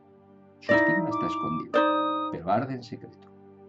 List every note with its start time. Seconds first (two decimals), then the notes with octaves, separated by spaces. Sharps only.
0.69 D#4 E4 D5 A#6
1.11 D6
1.74 D#4 C5 D5 D#6